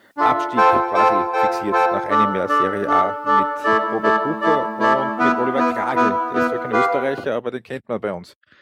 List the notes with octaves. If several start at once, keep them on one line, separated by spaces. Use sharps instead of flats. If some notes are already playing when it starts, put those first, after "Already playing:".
D4 F4 A4 E5
F4 A4 C5 G5
F4 A4 C5 G5
F4 A4 C5 G5
F4 A4 C5 G5
D4 A4 D5
D4 A4 D5
D4 A4 D5
D4 A4 D5
A3 E4 A4 D5
A3 E4 A4 D5
A3 E4 A4 D5
A3 E4 A4 D5
B3 E4 B4
B3 E4 B4
B3 E4 B4
B3 E4 B4
G4 B4 F5